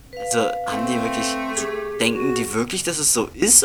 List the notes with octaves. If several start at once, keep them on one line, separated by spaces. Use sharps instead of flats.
B4 F5
A3 C4
G4 G#4
F#4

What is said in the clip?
also, haben die wirklich. Also, denken die wirklich, dass es so ist?